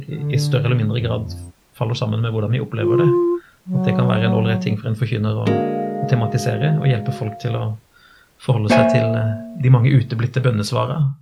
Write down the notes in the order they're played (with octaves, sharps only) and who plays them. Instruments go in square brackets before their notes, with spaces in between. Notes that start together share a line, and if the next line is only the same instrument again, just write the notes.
[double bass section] D3
F2
[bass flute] F4
F#3
[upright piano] D3 A#3 [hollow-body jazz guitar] G#3 [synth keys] F#4 A#6 [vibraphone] F5
[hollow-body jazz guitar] A#3 C5 C#5 E5 G#5